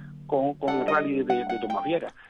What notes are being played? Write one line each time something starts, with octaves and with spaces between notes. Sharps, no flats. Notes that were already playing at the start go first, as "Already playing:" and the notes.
Already playing: D3 F#3 A#3
G3 D4 A4 F#5
D#5
F#5
F#5
G5